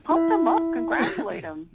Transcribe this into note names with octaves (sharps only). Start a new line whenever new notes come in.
E4 E5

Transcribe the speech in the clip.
Pump them up, congratulate them.